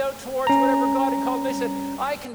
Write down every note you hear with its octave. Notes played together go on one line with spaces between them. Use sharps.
C#4 A#5